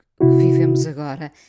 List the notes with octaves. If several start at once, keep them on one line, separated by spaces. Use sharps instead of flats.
C3 E4 F#4